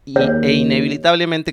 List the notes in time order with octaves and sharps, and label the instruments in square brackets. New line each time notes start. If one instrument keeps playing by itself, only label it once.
[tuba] D#2 [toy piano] C#5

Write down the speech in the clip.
y, e inevitablemente,